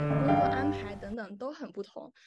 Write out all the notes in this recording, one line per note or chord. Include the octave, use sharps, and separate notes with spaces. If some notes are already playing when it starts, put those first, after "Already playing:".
Already playing: D3
A1
G2 F5 G5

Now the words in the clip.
工作安排等等都很不同。